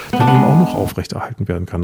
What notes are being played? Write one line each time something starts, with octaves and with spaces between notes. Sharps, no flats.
B3
D4
B3
G#3